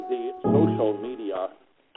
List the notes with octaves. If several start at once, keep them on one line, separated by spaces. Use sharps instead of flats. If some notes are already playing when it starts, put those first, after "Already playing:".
Already playing: F#4
A2 F#3 G#4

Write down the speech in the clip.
the social media